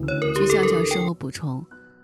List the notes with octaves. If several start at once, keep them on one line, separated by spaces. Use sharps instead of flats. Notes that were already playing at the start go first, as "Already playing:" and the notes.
Already playing: D2 C#3 E3
C#5
A#4
G4
A4
A#4
G5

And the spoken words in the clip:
据笑笑事后补充，